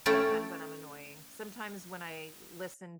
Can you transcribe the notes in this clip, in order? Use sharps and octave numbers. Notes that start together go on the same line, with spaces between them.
A3 C#4 E4 A4 G5